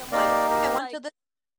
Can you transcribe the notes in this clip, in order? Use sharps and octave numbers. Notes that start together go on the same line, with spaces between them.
A#3 D#4 G4 A#4 D5
A#4